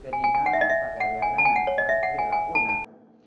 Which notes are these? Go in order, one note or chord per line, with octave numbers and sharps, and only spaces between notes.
G#5
G#5
G#5
F#5
E5
D#5
E5
F#5
G#5
A5
G#5
F#5
C#5
D#5
E5
F#5
G#5
G#5
A5
A5